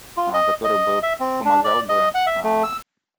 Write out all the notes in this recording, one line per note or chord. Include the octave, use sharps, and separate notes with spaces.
F4
D#5
D#5
E5
C4
D4
D5
D#5
F#5
E5
A3
E6